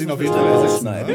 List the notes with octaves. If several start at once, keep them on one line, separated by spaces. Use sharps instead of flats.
G#2 B2 D#3 F4 G#4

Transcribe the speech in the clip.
ihn auf jeden Fall rausschneiden.